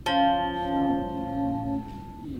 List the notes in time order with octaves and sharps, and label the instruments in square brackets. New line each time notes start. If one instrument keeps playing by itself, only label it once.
[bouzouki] F3 [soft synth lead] C#4 [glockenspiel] A5 G7